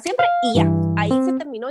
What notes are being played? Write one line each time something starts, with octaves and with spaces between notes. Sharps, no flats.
F5
G2 E3
C4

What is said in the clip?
siempre y ya, ahí se terminó